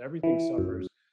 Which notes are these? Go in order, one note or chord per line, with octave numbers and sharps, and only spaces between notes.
E3
F#2